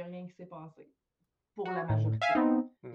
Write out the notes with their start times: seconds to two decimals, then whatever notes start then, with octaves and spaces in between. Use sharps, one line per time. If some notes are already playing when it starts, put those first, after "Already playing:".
1.65 F#4
1.90 A2
2.22 E5 F5 G#5
2.35 B3 C4 D#4